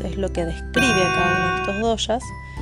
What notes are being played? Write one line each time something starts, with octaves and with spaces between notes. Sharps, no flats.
G#1 E3 F#4 G6 D#7 F7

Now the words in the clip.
es lo que describe a cada uno de estos doyas